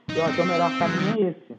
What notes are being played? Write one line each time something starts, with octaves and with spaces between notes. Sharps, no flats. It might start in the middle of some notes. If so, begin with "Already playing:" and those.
D#4
C4
G#3
F#3
D#3